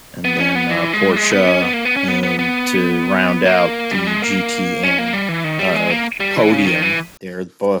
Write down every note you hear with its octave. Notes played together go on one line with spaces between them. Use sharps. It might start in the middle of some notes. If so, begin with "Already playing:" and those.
B3
C#4
B3
E3
G#3
G3
G#3
B3
C#4
B3
A#3
B3
C#4
B3
B3
B3
A#3
G3
G#3
A#3
C#4
A#3
G3
E3
D#3
G3
G#3
A#3
G3
E3
C#3
D#3
E3